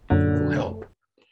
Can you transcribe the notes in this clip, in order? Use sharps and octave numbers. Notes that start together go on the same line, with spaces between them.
F#2 A#2 D3 F#3
A3